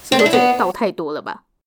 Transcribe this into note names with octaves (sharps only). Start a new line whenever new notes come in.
C4
D4
E4
B3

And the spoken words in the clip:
是说这也倒太多了吧？